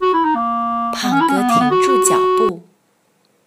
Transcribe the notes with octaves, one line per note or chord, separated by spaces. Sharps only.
F#4
E4
D#4
A#3
B3
C#4
E4
C#4
B3
A#3
B3
F#4
F#4
F#4